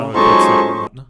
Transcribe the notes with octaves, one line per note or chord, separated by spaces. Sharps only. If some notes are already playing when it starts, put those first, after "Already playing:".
F#3 G#3 C#4 D#4 F4 A4 C5 C#6